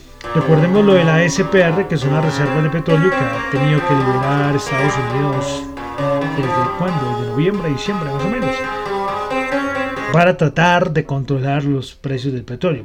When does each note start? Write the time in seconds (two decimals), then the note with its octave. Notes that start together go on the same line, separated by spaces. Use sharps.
0.24 A#2
0.41 C3
0.58 C#3
0.75 D#3
0.90 C#3
1.35 A#2
1.57 G#2
2.01 C3
2.23 C#3
2.45 C4
2.89 C#4
3.12 C4
3.33 A#3
3.55 C4
3.78 F3
4.00 G3
4.23 G#3
4.37 G3
4.43 G#3
4.66 A#3
4.78 G3
4.88 G#3
5.10 G3
5.33 C#3
5.77 A#2
5.98 C#3
6.21 D#3
6.43 F3
6.65 G3
6.88 G#3
7.54 G#3
7.86 G#3
8.19 C4
8.42 C4
8.64 G#3
8.86 G3
9.08 G#3
9.30 C4
9.52 C#4
9.75 C4
9.96 G#3